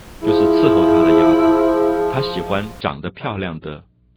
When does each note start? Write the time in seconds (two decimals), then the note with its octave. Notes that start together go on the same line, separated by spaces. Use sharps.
0.22 F3 E4 G#4